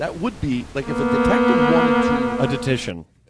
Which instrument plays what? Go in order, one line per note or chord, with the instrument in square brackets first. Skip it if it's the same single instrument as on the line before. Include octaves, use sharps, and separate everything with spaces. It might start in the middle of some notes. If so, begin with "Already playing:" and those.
[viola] A#3 B3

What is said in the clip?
That would be like if a detective wanted to. a detition.